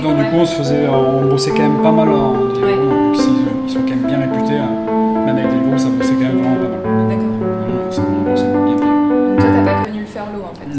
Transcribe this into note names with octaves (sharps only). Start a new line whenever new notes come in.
E4
E4
B3
G4
G4
A3
A3
G4
G4
G4
D4
C4
C4
C4
E4
A3
E4
A3
E4
C4
C4
C4
F#3
F#3
A2
A2
F#3
F#3
G2
B3
D4
D4
B3
G2
D4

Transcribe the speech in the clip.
donc ouais. du coup, on, se faisait, on bossait quand même pas mal en Deliveroo, Ouais. donc vu qu'ils sont, ils sont quand même bien réputés, euh, même avec Deliveroo, ça bossait quand même vraiment pas mal. D'accord. ça, on bossait bien, bien. Donc toi, t'as pas connu le furlough en fait?